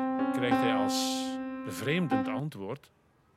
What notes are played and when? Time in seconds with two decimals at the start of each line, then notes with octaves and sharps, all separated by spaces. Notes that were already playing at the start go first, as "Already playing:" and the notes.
Already playing: C4
0.19 C#4
0.51 C4
2.11 C4